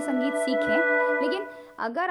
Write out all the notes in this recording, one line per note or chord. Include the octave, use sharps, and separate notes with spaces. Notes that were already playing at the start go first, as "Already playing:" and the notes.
Already playing: D4 B4 E5
D4 B4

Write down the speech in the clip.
संगीत सीखें, लेकिन अगर